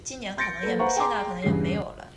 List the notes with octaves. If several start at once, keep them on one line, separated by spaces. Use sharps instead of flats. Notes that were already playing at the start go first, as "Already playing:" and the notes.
C6 G6 A6 A#6 C#7 D7
A#3 A4 B4
B4 C5 F5 F#5 A#5 C#6
G#4 G5 G#5 A#5 C6 D6
E2 G2 C#3 G#4 C7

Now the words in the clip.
今年可能也现在可能也没有了。